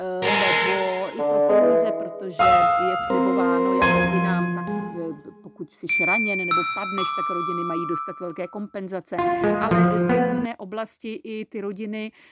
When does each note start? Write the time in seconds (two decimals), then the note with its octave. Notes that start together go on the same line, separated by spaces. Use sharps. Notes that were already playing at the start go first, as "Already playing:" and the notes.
0.23 G#3 A4 A#4
1.19 D3
1.49 G#3
1.61 E3
2.39 F5 D#6 E6
3.10 C4 A#4 C5
3.82 F3 C6 G#6 D#7
4.67 G#3
5.89 D7
6.51 E6
6.98 D6
9.19 F4
9.44 G#3
9.71 F3
10.09 B3